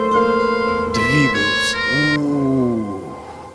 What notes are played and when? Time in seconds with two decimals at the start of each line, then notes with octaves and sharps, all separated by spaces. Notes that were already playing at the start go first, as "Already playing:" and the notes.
Already playing: A3 A#3
0.14 A#3 F5
0.94 E5
1.34 C#5
1.74 A#4